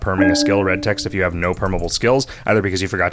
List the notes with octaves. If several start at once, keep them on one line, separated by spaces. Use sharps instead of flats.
D4 D5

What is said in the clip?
perming a skill red text if you have no permable skills, either because you forgot